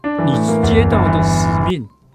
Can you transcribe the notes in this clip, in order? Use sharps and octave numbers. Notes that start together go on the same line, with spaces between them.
D4
E3
A2
A#3
E2
E2
G1
E3